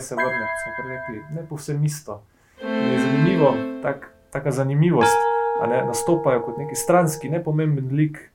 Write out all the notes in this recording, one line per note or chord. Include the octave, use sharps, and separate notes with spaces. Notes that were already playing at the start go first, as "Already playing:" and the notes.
E5 B5 G6 G#6 C7
A3 C4 C5
A#4 G#5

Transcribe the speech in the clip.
se vrne, kot smo prej rekli, ne povsem isto. In je zanimivo, tak, taka zanimivost, da ne, nastopajo kot neki stranski, nepomemben lik